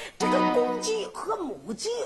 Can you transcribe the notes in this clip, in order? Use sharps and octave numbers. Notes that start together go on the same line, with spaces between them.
F#3 B3 D#4